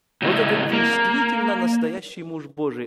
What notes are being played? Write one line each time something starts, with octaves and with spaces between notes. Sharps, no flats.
A2 C#3 G#3 C4 E4
A#3